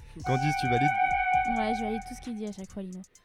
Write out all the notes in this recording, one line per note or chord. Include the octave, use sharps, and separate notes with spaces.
F#5 G5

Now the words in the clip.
Candice, tu valides? Ouais, je valide tout ce qu'il dit à chaque fois, Lino.